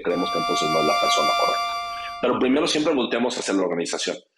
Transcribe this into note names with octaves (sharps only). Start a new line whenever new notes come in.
F5 D6